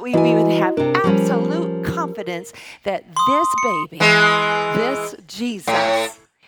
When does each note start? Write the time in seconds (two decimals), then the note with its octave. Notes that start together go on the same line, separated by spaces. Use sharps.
0.13 E3 E4 F#4 D#5 G#5
0.77 C3 D4 A#4
1.04 F3 G3 C#4
3.17 C6 D#6
3.58 C#7
4.00 E3 G#3
5.67 A2